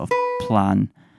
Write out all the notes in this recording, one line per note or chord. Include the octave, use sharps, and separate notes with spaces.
B4